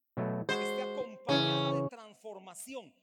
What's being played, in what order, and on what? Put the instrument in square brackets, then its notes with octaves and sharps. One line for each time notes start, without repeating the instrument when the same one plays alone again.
[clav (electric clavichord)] B2 F#3 A3
[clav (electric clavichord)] G#3 F#4 [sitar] C5
[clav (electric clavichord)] C#3 E3 [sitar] C#4